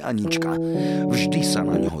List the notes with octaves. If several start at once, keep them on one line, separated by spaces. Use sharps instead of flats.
E3
D3 F#3
F#3
E3 G3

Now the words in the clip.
Anička. Vždy sa na ňoho